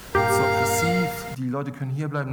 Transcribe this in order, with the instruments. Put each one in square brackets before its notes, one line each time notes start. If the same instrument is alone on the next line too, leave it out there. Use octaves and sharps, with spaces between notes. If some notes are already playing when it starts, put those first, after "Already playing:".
[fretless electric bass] G2 A#2 [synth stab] G4 [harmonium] A#4 A#5 [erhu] F5